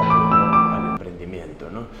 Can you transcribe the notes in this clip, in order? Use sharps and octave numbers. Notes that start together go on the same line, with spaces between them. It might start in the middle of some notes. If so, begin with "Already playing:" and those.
Already playing: A2 E3 B5
D6
E6
D6